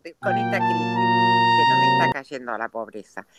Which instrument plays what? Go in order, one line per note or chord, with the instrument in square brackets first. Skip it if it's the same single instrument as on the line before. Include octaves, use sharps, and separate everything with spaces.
[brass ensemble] A#2 F#3 A#3 G5
A5
A#5
C3 F#3 A#3